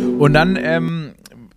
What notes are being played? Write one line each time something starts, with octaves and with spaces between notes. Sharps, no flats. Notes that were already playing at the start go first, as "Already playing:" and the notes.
Already playing: B2 G3 B3 F#4 A4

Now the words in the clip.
Und dann, ähm,